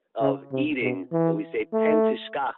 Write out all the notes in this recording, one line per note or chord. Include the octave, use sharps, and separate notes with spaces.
C#3
C3
B2
E3
A3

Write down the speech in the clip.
of eating that we say pen tishkach,